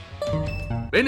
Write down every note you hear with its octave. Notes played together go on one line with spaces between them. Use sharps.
D5
D#3
E7
A#2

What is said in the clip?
¿Ven